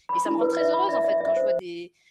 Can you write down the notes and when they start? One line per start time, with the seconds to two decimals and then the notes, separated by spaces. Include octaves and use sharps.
0.09 B5
0.26 E4
0.41 B4
0.57 E5
0.74 B5
0.89 E5
1.04 E5
1.21 E5
1.36 C5